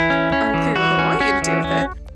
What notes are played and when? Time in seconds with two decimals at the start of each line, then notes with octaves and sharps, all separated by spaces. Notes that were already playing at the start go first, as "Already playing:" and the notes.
Already playing: E3 E4
0.10 C#4
0.32 C#4
0.54 E3
0.76 E3 F#4
0.99 C#4
1.20 C#4
1.42 E3
1.64 C#4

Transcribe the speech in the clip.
Unclear what they want you to do with it,